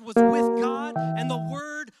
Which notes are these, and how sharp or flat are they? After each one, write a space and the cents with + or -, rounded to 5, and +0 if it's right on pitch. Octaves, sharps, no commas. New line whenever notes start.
A#3 +0 F#4 +40
E3 -35 E5 +0 G5 -25